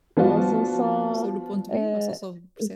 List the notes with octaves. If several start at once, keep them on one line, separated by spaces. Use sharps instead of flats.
F3 B3 D4 F4 F#4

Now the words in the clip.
uhum. ou são só sobre o ponto B, uh, ou só sobre o processo.